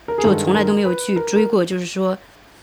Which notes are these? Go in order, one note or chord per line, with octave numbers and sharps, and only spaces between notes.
A#4
G#4
G2 D#3 G#3 A4
A#4
B4
A#4
A#4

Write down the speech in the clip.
就从来都没有去追过，就是说，